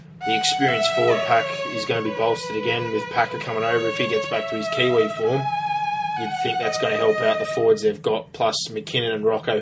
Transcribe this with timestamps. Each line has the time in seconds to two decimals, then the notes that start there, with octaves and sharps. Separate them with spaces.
0.22 F#5
0.69 E5
1.14 C#5
2.06 B4
3.43 C#5
4.34 E5
5.26 G#5
6.17 F#5
6.63 D#5
7.09 D#5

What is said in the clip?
The experienced forward pack is going to be bolstered again with Packer coming over. If he gets back to his Kiwi form, you'd think that's going to help out the forwards they've got, plus McKinnon and Rocco,